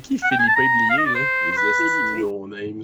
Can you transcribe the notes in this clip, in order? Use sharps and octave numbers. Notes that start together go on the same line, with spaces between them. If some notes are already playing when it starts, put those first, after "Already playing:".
F#5
G5
G#5
A5
A#5
F5
D#5
D5
C5
C5
B4